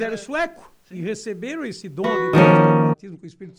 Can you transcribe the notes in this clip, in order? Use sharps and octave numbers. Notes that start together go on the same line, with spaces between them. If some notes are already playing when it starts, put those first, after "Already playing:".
F#4 B4
D#3 F3 A#3 C#4